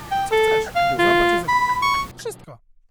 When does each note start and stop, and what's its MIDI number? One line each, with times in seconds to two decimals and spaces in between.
0.11 0.26 79
0.32 0.60 69
0.75 0.93 77
0.99 1.39 65
1.48 1.76 83
1.82 2.02 85